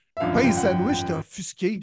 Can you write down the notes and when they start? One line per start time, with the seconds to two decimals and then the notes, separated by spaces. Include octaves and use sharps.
0.17 E5
0.20 G#1 F#2 D3 F3 F5
0.44 G5
0.57 F#5
0.67 G5
0.89 G5